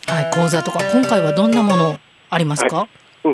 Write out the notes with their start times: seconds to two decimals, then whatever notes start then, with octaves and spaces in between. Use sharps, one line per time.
0.08 E3
0.32 F4
0.54 F4
0.79 G3
1.03 G3
1.52 G#4
1.70 C#5